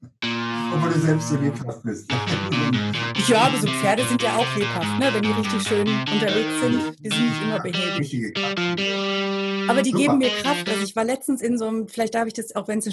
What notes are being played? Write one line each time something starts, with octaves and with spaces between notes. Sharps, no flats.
A#2
G#2
G#2
G2
A#2
G#2
A#2
C3
D3
C3
A#2
A#2
C3
A#2
G#2
A#2
G#2
G2
G#2
C3
D3
D#3
D#3
G3
G3
F3
G3
G#3
F3
G3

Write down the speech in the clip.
Obwohl du selbst so lebhaft bist. ja, aber so Pferde sind ja auch lebhaft, ne? wenn die richtig schön unterwegs ja, sind. Die sind nicht immer behäbig. Richtige Kraftgeber. Aber die Super. geben mir Kraft. Also ich war letztens in so einem, vielleicht darf ich das, auch wenn es eine